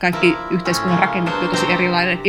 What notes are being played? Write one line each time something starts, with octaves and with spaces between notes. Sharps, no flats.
F3 E4 A#4 D5
A2 C4 C#4
C#3 G3 G#3 A#3
F#3 B3 D4 A#4 C5
C3 F#3 C4 G4 C5 A#5
G4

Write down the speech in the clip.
kaikki yhteiskunnan rakennettu on tosi erilainen, että